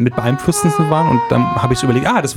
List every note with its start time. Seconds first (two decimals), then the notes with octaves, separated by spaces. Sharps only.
0.13 F#4
0.53 G#4
0.95 A#4
1.35 F4
1.76 F#4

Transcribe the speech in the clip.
mit beeinflussendsten waren und dann habe ich so überlegt, ah, das